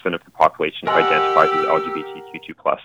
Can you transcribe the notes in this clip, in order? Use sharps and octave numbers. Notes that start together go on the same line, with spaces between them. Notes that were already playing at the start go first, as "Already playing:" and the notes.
G4 A#4 D#5 F#5 G#5 C6 E6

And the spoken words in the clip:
of the population who identifies as LGBTQ2+.